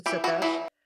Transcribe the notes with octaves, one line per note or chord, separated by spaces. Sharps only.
E3 G4
E3 F#4
E3 E4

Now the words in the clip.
це теж